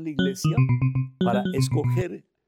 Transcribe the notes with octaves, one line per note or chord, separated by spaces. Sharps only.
F#3
D#3
C3
B2
C3
C3
F#3
G3
F#3
C3
B2
B2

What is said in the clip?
la iglesia para escoger